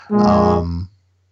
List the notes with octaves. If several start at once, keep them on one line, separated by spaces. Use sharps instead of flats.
A#1 A#2 G#3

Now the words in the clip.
Um,